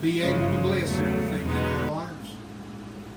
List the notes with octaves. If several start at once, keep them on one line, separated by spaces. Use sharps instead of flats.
G1 F#2 C#3 F3 G#3
E2 C#3 F#3 A3
E2 B2 G#3 B3 D#4